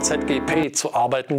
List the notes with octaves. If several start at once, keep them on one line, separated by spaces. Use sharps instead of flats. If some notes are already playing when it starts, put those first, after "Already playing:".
Already playing: D2 D3 G#3 C4 E4
E3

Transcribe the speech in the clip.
ZGP zu arbeiten.